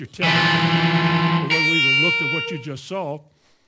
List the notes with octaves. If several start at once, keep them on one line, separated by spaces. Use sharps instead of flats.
E3 F3
A#4